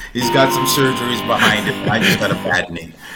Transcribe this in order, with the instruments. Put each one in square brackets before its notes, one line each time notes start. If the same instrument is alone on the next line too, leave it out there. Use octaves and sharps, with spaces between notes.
[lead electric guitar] G2 B3 [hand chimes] F4 A#5
[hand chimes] C6